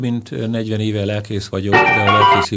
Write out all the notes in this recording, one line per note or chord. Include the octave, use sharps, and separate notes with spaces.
F#4 A#4 D5 A5
G5
F5 C#6
G4 B5
F5 A#5 D#6 F6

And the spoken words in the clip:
mint 40 éve lelkész vagyok, de a lelkészi